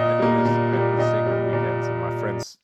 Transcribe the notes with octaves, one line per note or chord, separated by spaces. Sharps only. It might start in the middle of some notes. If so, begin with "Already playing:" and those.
Already playing: A#2 D#5
G3 A#3
A#2
G3 A#3
A#2 D#5
G3 A#3
A#2